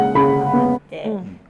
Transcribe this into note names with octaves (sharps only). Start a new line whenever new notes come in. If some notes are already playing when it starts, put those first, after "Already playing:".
Already playing: C#3 G#3 F#5
C#3 B5
B3